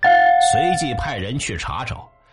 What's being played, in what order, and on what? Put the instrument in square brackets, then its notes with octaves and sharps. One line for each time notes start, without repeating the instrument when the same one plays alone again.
[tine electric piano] F5 F#5 A6